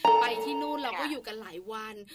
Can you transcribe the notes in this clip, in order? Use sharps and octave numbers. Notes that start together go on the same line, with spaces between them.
A4 A#5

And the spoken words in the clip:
ไปที่นู่นเราก็อยู่กันหลายวัน